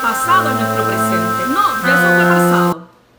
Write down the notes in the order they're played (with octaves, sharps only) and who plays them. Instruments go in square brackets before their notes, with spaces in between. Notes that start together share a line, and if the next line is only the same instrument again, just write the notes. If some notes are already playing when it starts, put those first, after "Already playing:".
Already playing: [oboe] C4
[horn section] A2
[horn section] F3 [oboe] B3
[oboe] C4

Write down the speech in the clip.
pasado en nuestro presente. No, ya eso fue pasado.